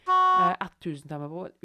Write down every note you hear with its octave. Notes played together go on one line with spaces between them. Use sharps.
F#4